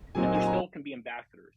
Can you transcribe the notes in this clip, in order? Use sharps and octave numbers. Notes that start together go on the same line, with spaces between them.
A#2 F#3 C4 D#4 G#5
G#5
A#5